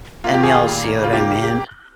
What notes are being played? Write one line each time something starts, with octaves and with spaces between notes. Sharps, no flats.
A#3 F4
G4
D#3
G#4
A#2 F4
A#2
A#3
C#3
F4
A#3 G4
C#3
A#3 G4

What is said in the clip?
and you'll see what I mean.